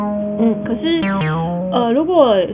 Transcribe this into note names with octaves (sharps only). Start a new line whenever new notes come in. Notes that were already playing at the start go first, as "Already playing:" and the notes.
Already playing: G#3
G3
D#3
E3
F3
F#3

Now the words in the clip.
嗯，可是。呃，如果